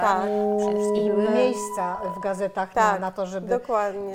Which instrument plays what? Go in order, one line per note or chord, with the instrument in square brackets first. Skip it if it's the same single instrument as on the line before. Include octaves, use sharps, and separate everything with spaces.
[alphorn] G#3 [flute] G5
[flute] B5